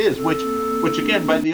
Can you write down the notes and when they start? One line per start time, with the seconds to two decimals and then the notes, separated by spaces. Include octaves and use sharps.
0.15 C4 A4
0.44 A#3
0.62 A#3
0.73 C4
0.87 D4
1.03 D4
1.12 A#3
1.16 C4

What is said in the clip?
is, which which again by the